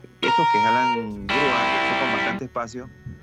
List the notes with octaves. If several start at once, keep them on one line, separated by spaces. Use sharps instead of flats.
A#4 A#5
G3 E4